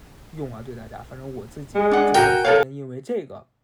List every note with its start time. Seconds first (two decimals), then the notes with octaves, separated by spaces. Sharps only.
1.75 G#3
1.91 D4 F#5
2.15 F#4 A#4 G5 G#5
2.45 A4 A#4 C#5 F5